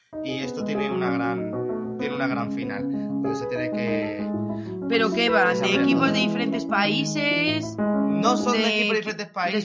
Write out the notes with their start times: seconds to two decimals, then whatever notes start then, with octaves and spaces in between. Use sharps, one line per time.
0.13 D#4
0.28 G#4
0.43 B3
0.60 G#3
0.75 G#4
0.90 F#3
1.06 C#4
1.22 F#3
1.37 D#4
1.53 B2
1.69 A3
1.84 B2
1.99 B3
2.15 C#3
2.31 G#3
2.47 C#3
2.62 B3
2.78 C#3
2.93 G#3
3.09 C#3
3.24 G#4
3.41 B4
3.55 D#4
3.72 G#3
3.87 D#4
4.02 A4
4.19 G#3
4.33 A2
4.49 E4
4.65 F#3
4.82 C#4
4.97 F#3
5.12 E4
5.27 B4
5.43 A3
5.60 F#3
5.74 C#4
5.91 E3
6.06 G#3
6.21 E3
6.37 C#4
6.52 E4
6.69 G#3
6.85 D#3
6.99 G#3
7.16 D#4
7.31 E3
7.47 A2
7.63 E4
7.78 G#3
7.94 C#4
8.10 G#3
8.24 D#4
8.40 G#4
8.55 A3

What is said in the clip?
y esto tiene una gran, tiene una gran final, donde se tiene que, ¿Pero pues, qué van? ¿De equipos de diferentes países? No son de, de- equipos de diferentes de países.